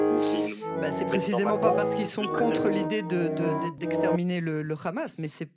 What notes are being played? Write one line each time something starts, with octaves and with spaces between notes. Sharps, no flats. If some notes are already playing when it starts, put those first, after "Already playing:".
Already playing: G#2 D#3 G#4
F#2 E3 A4
B4
A4
A2 E3 A4
G#4
F#4
G#4
E2 D#3 F#4
D#4
F#2 D#3
E4
F#2 E3 D#4